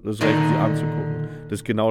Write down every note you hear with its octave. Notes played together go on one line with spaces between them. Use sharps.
A#2 D3 D#3 D4 D#4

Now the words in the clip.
das Recht, sie anzugucken. Das ist genau